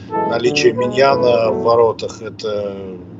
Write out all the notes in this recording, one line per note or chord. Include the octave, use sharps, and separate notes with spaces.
F#2 E3 G#3 A4
G#1 F#2 D3
B1 B2 G#3 B4
G#1 F#2 E3 A3 B4
E2 B2 F#3 A3